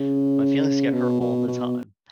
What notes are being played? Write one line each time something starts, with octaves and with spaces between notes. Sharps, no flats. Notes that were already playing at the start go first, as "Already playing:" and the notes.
Already playing: C#3
B2
B2
B2